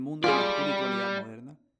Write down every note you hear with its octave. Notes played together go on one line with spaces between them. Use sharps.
G3 F4 G#4 D5